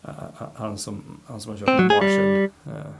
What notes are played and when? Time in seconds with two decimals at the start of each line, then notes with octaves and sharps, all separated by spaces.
1.68 C4
1.79 F#3
1.90 G#4
2.01 G3